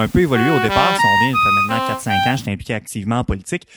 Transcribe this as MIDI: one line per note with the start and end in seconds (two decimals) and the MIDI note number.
0.34 0.68 66
0.68 0.94 55
0.99 1.26 82
1.34 1.63 87
1.69 1.95 60
2.09 2.33 79